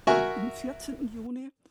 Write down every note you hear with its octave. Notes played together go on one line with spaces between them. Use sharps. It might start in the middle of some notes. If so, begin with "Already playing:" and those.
F#4 A#4 E5 G#5 C#6